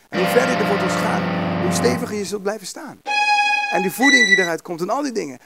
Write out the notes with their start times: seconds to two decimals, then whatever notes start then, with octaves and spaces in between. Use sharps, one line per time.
0.15 G2 F3
3.08 G#5
4.03 B6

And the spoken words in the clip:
En hoe verder de wortels gaan, hoe steviger je zult blijven staan. En die voeding die eruit komt en al die dingen.